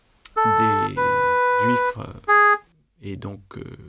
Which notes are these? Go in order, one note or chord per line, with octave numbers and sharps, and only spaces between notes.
A4
B4
G#4